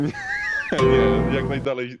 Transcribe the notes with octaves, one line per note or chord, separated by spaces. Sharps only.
B1 C3 E3 A#3